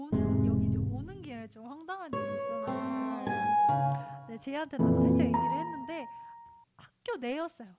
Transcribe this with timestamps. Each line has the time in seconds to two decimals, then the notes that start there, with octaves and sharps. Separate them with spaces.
0.12 E1 G#2 C3 G#3
2.13 C#5
2.67 C4
3.27 G#5
3.69 C#3
4.79 F2 A#2 E3
5.34 A#5